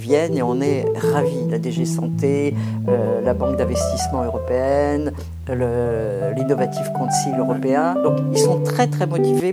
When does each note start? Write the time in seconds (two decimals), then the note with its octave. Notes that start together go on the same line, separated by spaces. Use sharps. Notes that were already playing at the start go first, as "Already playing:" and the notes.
Already playing: A2
0.10 B4
0.29 E3 G4
0.48 F#4
0.66 A2 G4
0.84 A4
1.03 E3 A4
1.21 B4
1.40 E3
1.77 E3
2.13 A2
2.51 A2
2.87 G3 B4
3.07 B4
3.25 E2 C5
3.43 D5
3.62 E2 C5
3.75 D5
3.81 E5
3.99 E2 F#5
4.18 E5
4.36 E2 C5
4.74 E2
5.10 E2
5.48 B2
5.84 D3 D5
6.03 C5
6.22 D3 E5
6.40 E5
6.58 G3 F#5
6.77 E5
6.95 D3 F#5
7.08 G5
7.13 F#5
7.33 C4 E5
7.69 C4
7.96 D5
8.07 D3 C5
8.35 A4
8.44 D3 B4
8.80 D3
9.18 B3 G4